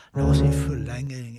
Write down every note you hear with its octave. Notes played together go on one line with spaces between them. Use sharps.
D2 C#3